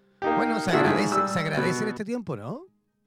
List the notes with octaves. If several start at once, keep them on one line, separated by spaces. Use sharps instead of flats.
A#3 D#4 G4
A#2 A3 D4 E4 F#4 G#4
G#2
G3 E6
B2